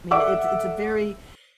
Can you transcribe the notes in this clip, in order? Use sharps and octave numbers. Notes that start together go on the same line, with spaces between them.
A4 D5 E5 F#5 D6 E6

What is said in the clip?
I mean, it's it's a very